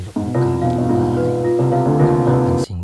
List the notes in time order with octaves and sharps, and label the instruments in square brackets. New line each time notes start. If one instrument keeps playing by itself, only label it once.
[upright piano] G#2
B2
[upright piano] C2 C3 [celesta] F4
[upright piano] B1 B2 [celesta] F5
[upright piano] G2
[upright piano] G#2 [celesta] F4
[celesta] B4
F4
[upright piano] C2 C3
[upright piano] C2 C3 [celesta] F5
[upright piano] D2 D3
[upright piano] D#2 D#3 [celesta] F4
[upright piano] C2 C3 [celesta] B4